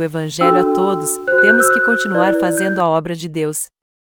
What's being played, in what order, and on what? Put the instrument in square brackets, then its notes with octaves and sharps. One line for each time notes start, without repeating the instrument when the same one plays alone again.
[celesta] D4 F#4 A4 E6
C5 F#6
F#4
F#6
G6
E6
F#6
E4 B4 D5
G6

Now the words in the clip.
o Evangelho a todos, temos que continuar fazendo a obra de Deus.